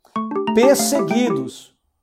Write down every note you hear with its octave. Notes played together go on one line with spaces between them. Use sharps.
A3 C#6
D4 G4
A3 A#5
D4 G4 A5
A3 F5
E4 G4 E5
A3 G5
E4 G4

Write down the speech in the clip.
perseguidos,